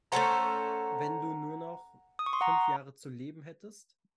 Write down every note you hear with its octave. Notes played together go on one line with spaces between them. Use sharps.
A3 C#4 A4 C5 F#5 A#5
D#6
C#6
C6
F#5 A#5